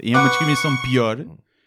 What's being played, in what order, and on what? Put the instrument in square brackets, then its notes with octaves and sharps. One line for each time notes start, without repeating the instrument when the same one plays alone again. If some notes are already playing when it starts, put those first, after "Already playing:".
[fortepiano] B4 F#5 D6 [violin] C#6